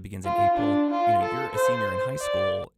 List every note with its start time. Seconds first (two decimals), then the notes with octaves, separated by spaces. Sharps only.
0.24 F4
0.57 D4
0.91 F4
1.22 A4
1.54 C5
2.20 D5